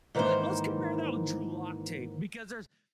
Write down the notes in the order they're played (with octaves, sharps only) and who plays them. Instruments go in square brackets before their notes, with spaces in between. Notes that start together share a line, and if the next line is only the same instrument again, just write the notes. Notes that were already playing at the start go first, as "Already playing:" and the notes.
[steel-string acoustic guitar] G#2 D#3 E3 F#3 A#3 C5